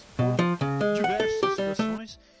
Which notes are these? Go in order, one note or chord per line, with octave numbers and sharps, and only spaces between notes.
B2
F3
C#3
G#3
F#5
A4
G4
G3
A3